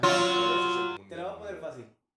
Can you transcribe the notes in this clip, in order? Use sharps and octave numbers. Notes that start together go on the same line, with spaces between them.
F#3 F4